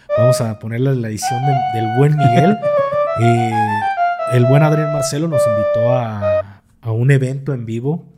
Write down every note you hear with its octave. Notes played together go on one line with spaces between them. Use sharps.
D5
D#5
F#5
G5
F#5
F5
F#5
F5
D5
D5
C#5
D5
E5
F5
F#5
G#5
A5
G5
F5
E5
E5
D5
D#5